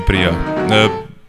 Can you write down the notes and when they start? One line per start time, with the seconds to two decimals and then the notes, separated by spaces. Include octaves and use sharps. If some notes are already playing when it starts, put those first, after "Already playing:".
Already playing: A#4
0.14 D2 C3 D#3 F#3
0.46 D#4
0.56 D2 C3 F#3 F#4
0.71 G4
0.84 A4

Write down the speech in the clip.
prija. E,